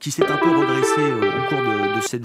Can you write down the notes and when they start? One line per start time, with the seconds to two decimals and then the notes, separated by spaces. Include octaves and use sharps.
0.21 G4
0.42 E4
0.62 G4
0.82 A4
1.22 G4
1.83 G4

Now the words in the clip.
qui s'est un peu redressé au cours de, cette